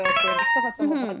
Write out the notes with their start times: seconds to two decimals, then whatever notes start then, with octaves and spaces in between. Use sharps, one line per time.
0.05 C#5
0.16 E5
0.28 C5
0.39 A#5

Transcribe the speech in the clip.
jako, jak bys tohle to mohla mm-hmm.